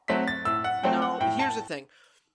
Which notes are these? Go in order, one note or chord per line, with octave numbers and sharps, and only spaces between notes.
F#3 A3 C4 B6
A6
A2 E6
F#5
F#3 A3 C4 G5
F#5
A2 G5
A5